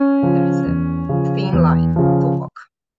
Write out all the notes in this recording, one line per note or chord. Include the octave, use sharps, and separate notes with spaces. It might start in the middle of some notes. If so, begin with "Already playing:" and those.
Already playing: C#4
C#3 F3
E2
C#3 F3
E2
C#3 F3